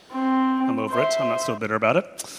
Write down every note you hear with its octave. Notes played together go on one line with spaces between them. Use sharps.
C4
C5 E5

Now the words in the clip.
I'm over it. I'm not so bitter about it.